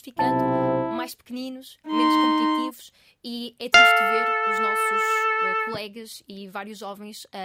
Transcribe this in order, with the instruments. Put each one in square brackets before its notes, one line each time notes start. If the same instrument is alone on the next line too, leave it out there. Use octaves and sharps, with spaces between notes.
[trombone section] B1 C3 C4 [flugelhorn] E4 [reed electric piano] A5
[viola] D#4 C6
[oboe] A4 [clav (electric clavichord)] F5